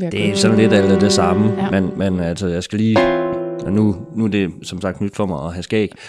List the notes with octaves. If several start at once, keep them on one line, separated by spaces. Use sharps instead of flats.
G3 F#4
E3 C4 F4 C#5